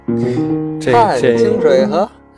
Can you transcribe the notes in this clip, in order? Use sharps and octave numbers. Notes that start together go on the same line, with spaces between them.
A#2
B2
D#3
D#3
A#3
A#3
B3
A#3
F#3
G#3